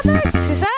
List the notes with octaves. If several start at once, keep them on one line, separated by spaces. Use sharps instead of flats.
G2
F2
E2
F2